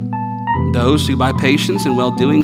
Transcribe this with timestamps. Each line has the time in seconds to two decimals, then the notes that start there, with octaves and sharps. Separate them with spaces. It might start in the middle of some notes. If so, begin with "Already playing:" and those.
Already playing: A#2 G3 B3
0.13 A5
0.47 A#5
0.54 F2 C3 E3 A3 B5
1.25 C6
1.35 A#2 F#3 A3 B5
1.76 A5
1.89 G#5
2.02 A5
2.17 A#2 F3 G#3 B3